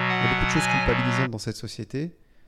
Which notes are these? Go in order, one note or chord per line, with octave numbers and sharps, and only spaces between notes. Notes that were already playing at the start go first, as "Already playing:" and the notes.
Already playing: B2 F#3
F#5
G#5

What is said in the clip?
il y a beaucoup de choses culpabilisantes dans cette société